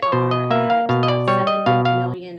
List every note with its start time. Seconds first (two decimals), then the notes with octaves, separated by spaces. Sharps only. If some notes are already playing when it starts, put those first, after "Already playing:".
0.02 C#5
0.12 B2 C5
0.31 D#5
0.51 A#3 E5
0.70 F5
0.89 B2 F5
1.03 D#5
1.08 D5
1.28 G3 C#5
1.47 D#5
1.66 B2 F5
1.85 F5